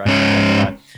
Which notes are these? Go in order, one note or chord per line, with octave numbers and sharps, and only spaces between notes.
G#2 C#4